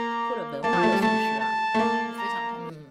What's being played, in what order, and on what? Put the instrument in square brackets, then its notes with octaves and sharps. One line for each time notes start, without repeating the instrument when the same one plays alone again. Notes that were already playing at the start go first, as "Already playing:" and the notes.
Already playing: [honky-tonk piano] A#3 [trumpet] A#5
[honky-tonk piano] A#3 [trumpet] A5
[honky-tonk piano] F3
A3
G3
[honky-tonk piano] A3 [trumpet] A5
[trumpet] A5
[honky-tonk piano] A3
A#3
[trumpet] A#5